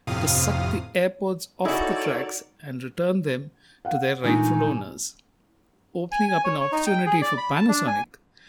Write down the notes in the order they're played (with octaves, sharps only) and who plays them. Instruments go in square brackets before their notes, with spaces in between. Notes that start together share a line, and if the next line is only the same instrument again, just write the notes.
[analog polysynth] G1 F2 A2 C3 F5 D#6
[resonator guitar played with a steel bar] D#4 F#4 [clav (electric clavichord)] E4 G#4 E5 [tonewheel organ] A4 C#5 [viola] D5
[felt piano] F5 F#5
[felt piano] A#2 D3 [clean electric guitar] E3 G#3 A3 [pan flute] D#4 [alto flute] G#5
[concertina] G#5
G#5
C#5
C#5
D#4
G5
G#4
D5
B5
A5
D4
G#5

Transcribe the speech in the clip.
to suck the AirPods off the tracks and return them to their rightful owners, opening up an opportunity for Panasonic